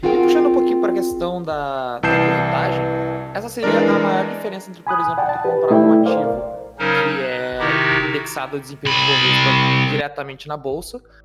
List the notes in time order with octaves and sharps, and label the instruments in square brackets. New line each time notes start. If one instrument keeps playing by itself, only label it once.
[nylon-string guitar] C4 F4 F#4 G#4 A#4 G5
[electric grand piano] C2 E3 A5 G6 C7 E7
E3 G#3 D4 A#4 D5
[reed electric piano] G#5 B5 D#6 F#6
D5 F#5 G5 A5
A5
G4 B4
A3 E4 D5 G5
A#4 C5 D5 F5
[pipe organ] C#3 F#3 C#4 D#4 A#4 C5
F#6
C3 D#3 D#4 E4 F#4 G4
[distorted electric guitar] C2 B5